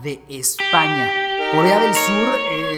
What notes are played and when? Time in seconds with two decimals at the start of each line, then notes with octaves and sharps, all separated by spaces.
0.60 G4
1.40 D#4 A#4
1.97 C#5